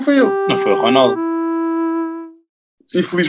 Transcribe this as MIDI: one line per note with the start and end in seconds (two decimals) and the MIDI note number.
0.18 1.13 67
1.16 2.37 64